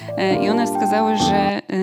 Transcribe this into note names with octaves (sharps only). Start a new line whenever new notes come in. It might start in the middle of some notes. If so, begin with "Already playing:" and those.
Already playing: A2 E3
D5
D3 G3 A#3 F4 F5
A5
G5
A5
E2 D3 A3 G5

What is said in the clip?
i one wskazały, że